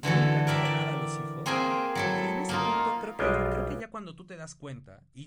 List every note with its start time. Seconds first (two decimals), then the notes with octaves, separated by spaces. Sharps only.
0.03 D3 E3 F#4 A4
0.47 A#4 D5 E5 G5
0.65 D5
1.46 A#3 C4 G#4 A#4 G5 G#5
1.95 F#3 E4 A4
2.49 A#3 D#4 F4
3.19 B1 G3 G#3 F4 G5 G#5